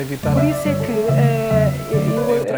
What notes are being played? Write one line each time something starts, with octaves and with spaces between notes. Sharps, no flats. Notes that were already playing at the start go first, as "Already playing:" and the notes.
E2 C#3 F#3 A3 D5
E5
D5
G2 D3 G3 C#5
A4
A4
C#3 E3 A3 E5
E2 C#3 F#3 B3 E5
D3 F#3 A3 D4 D5
D5
B4
C#5